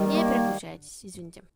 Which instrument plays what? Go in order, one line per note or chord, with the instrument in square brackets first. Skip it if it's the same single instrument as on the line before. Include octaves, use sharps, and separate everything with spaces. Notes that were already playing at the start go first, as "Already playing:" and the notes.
Already playing: [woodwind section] D#3 [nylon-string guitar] G3
[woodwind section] A#3